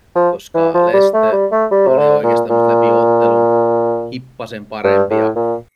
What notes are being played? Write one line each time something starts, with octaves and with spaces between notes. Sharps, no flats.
F3
E3
F3
G3
A3
G3
A3
G3
C3
D3
A#2
A#2
G2
A2
A#2